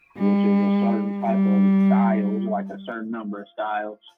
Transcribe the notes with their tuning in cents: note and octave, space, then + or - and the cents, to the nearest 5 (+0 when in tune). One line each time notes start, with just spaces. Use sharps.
G3 +40
G3 -15